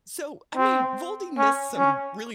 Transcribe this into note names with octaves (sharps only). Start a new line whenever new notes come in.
C4
C#4
C#4